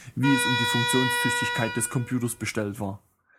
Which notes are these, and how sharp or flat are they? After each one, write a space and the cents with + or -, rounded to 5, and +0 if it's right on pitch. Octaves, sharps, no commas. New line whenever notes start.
B4 -35